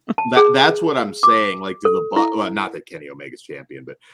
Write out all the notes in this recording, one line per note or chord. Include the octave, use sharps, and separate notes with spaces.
A5
G#4
D6
A4
E4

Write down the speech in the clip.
that that's what I'm saying. Like, do the but well, not that Kenny Omega's champion, but